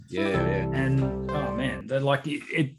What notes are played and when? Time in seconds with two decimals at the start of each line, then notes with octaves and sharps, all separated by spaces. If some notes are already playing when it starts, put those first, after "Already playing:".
0.17 E4
0.25 G4
0.34 C2 C3 E3 G3 A4
1.02 C2 C3 G3
1.29 C5
1.35 D5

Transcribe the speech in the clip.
Yeah, yeah. and oh man, they're like it, it.